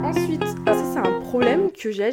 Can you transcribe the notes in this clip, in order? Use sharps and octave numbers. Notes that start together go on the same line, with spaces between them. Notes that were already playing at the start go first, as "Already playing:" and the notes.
Already playing: F2 C3 F3
F4
G#4
F3 C4 F4 G#4 C5
A#4
F3 G#3 C4 G#4